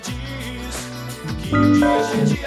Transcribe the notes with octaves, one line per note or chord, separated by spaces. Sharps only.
D#3
G#2 B3 D4 D#6 F6 B6
C#5 D5 F5 B5 F#6 G6
A4
D3 G#3 A#3